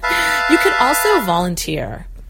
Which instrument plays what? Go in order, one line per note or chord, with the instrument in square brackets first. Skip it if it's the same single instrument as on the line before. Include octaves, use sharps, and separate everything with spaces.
[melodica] B4 E5 F5 A5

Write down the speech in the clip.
You could also volunteer.